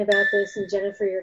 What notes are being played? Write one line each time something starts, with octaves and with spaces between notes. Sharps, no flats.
A6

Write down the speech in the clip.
about this and Jennifer, you're